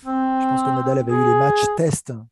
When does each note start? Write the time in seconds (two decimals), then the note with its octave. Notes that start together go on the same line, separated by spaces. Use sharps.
0.05 C4
1.10 G#4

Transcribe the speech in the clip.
je pense que Nadal avait eu les matchs test,